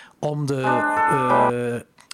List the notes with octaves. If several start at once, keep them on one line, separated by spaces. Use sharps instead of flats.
G#3 D4
A4
A2 G3 G#3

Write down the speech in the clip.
om de eh,